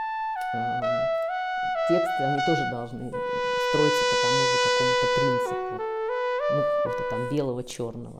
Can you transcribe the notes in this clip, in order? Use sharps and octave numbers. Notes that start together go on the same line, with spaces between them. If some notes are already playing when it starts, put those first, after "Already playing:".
Already playing: A5
F#5
E5
F#5
E5
F#5
F#5
B4
F#4
A4
B4
D5
B4